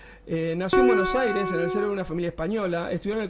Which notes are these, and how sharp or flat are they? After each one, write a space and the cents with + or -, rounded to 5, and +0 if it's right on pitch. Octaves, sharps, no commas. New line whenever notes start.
F#4 +0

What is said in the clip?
Eh, nació en Buenos Aires, en el seno de una familia española, estudió en el